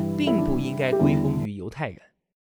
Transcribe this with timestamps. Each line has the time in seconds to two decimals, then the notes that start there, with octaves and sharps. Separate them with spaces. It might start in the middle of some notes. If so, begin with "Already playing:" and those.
Already playing: G2 E3 G3 E4
0.27 E4
0.38 D4
0.92 G4
0.99 E2 D3 G3 E4